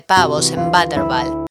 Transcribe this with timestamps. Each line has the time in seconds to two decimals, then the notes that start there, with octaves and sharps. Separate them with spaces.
0.17 C3 F#4
0.37 E3
0.57 D2 F4
0.77 E3
0.96 D2 E4
1.17 D2